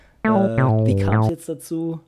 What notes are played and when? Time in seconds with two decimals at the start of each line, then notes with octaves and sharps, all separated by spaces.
0.25 A3
0.36 G3
0.58 C3
0.69 A2
0.91 G2
1.12 A2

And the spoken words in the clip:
Äh, wie kam es jetzt dazu?